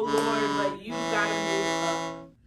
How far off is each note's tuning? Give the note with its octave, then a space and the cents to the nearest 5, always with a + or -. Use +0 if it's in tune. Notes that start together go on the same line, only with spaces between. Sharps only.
D3 -30 G#3 +0 B5 +0
E3 +0 C#4 -25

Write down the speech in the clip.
Lord, but you've got to move up.